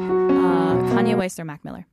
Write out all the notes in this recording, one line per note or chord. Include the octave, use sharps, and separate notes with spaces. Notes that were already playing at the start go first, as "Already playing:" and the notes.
Already playing: F#3
F#4
C#4
F#3
B2
A#3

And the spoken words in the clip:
uh, Kanye West or Mac Miller.